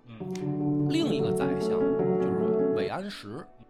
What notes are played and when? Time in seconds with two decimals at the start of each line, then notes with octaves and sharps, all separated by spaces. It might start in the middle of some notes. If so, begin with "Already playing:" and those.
0.20 F#3
0.41 D3
0.60 D3
0.80 D3
1.00 A3
1.19 F#3
1.40 C#4
1.60 A3
1.80 C#4
1.99 F#3
2.20 C#4
2.39 A3
2.59 C#4